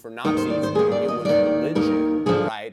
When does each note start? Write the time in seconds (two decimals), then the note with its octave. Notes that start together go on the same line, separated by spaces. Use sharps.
0.25 D#2 D#3 D#4
0.37 C5
0.50 D5
0.63 C5
0.75 D#3 G#4
0.79 D#2
0.92 D5
1.08 D#5
1.25 D#2 D#3 D5
1.75 D#2 D#3 A#4
2.26 D3 F3 G#4